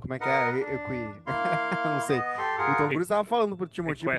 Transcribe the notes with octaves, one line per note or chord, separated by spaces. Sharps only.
A#4 B4 D#5 F#5
D4
A#3 E4 F5 C6
B3 D#5
G4 A4 C6
F4 G#4 A#4 F#5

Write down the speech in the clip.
Como é que é? Equi. Não sei. O Tom Cruise tava falando pro Timothy, pro.